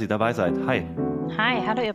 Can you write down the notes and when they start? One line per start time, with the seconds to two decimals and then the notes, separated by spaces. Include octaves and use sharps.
0.21 E3
0.46 G3 C4 G4
0.71 E2
0.97 D3 A3 C4 F#4
1.22 E3
1.48 B3 F#4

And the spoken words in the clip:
ihr dabei seid. Hi. Hi, hallo ihr